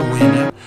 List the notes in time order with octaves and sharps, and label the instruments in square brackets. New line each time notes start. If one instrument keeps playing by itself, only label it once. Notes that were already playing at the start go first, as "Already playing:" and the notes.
Already playing: [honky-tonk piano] D#3 D#4
C#3 C#4